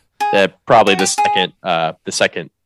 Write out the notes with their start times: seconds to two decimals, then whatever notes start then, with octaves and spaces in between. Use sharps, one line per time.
0.20 G#4
0.87 F#4
0.99 G4
1.18 G#4